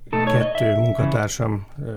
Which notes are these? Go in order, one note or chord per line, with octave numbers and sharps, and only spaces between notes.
B2 A3 D#4 A4
C#5
D#5
E5
C#3 E3